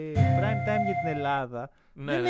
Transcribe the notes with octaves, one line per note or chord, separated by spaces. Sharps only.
G2 C3 F5